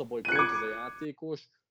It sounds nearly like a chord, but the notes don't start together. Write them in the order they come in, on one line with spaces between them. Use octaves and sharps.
D#7 F#6 C#7 G#6 D6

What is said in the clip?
a baj, pont az a játékos,